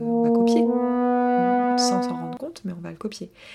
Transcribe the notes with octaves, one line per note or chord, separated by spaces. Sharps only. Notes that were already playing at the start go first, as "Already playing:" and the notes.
Already playing: A#3
B3